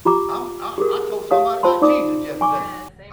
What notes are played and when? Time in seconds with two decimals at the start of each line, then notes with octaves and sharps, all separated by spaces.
0.05 F4 G4 A#5 D6
0.78 G4 G#4 A#4
1.31 G4 C#5 F5 A5 D#6
1.63 F4 C5 A5 B5 C6
1.82 D#4 D5 D6 D#6
2.41 G#5 C#6 D6